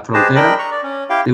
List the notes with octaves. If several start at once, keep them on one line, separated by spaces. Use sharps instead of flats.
G4 G#4 B4 C5 D#5 A5
D4 A#4 D#5 G5 B5
A#5 C#6
D5
C#4
E4 G4 F5 G5